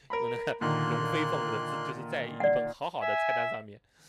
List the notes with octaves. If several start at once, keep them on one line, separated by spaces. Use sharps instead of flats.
A#4 A#5 B5
A#2 D3 D#3 A#3 C6 F#6
D5 F#5
E5 G#5